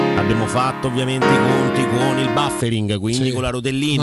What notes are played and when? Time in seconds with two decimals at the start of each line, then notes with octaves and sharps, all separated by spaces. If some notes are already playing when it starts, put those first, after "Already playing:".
Already playing: C#3 F3 G#3 D#4 F4 G#4
1.21 F#2 C#3 G#3 D#4 F#4 A#4
1.48 F4
1.74 F4
2.01 D#4
2.27 F4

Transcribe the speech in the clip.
Abbiamo fatto ovviamente i conti con il buffering, quindi Sì, con la rotellina.